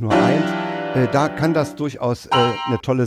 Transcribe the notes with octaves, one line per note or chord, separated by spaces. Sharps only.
E3 F#3 D4 E4 F4 G4
G5 A#5 C6 E6 F7 F#7